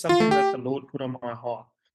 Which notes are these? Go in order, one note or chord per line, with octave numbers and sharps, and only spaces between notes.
F4
A3
G4